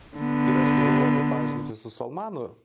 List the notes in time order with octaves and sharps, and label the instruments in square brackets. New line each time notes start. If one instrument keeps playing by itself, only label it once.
[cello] D3 B3